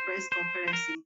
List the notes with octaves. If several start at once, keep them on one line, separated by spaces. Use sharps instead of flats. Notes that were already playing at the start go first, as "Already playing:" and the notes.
Already playing: C5
C5
C5
A#4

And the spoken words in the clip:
press conferencing.